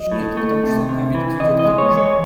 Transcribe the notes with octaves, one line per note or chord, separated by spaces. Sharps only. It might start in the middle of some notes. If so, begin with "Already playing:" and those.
Already playing: D#5
A2
A3
C3
C3
E3
C3 D#5
D#5
G#3
C#5
E3
C#5